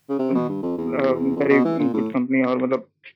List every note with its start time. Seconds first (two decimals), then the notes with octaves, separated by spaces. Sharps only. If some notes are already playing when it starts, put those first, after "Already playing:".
0.09 C#3
0.19 C3
0.35 B2
0.49 G2
0.63 F2
0.78 E2
1.36 F2
1.50 B2
1.65 E3
1.79 A#2
1.93 A2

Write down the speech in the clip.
hmm. Very good company or matlab,